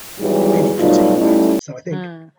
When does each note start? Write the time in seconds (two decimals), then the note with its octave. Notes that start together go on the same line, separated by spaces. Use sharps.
0.18 E2 G#2 D#3 E3 F#3 G3
0.78 B2 F#3 G3 A3 D#4 F4
1.17 G3 A3 C#4 E4